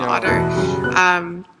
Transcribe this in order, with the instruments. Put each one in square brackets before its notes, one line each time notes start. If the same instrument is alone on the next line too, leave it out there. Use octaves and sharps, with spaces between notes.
[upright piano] E2 B2 A3 E4 F#6
F#2 C#3 G3
B3 F#6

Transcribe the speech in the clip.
Yeah. otter. Um,